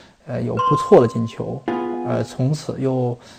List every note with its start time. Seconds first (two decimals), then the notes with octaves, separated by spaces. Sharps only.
0.57 B4 C6
1.68 B3 F4 G#4